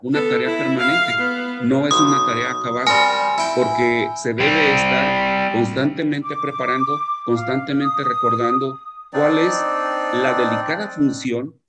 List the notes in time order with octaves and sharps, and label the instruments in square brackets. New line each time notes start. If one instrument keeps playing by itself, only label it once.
[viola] B3 A4
E4
F5
B3
[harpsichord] B1 [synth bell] D#6
[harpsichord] G3 C4 A#4 [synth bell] G#5
[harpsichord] E4 G5
[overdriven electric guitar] G3 C4
[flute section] D6
F5
D#6
[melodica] C4 D4 D#4 D5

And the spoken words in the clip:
una tarea permanente, no es una tarea acabada, porque se debe estar constantemente preparando, constantemente recordando cuál es la delicada función